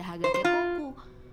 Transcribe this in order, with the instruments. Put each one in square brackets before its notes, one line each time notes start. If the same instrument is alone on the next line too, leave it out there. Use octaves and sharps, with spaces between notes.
[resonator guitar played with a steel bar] C5
C5
F4